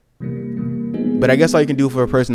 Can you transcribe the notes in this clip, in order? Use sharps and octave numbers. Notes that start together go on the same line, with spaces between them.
C3 E3 G3 A#3
C3 E3 G3 A#3
F3 G#3 B3 D#4 G#4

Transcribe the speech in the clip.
But I guess all you can do for a person